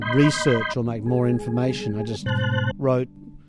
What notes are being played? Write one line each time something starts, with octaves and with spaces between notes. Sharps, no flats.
D#5 B5 C6 G6
G#4
G#2 B2 C5 A5 F#6